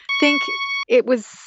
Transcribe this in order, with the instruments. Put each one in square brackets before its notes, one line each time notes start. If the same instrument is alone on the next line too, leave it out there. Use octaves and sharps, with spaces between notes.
[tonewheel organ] C#6